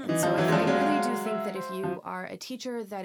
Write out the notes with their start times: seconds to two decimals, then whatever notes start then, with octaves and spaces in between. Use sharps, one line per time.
0.09 E3 D#5
0.23 F3
0.38 E3 F#3 E5
0.48 G#3
0.52 F3 G3
0.67 F#3 G#3 F5
1.25 E5
1.55 C5
1.84 F3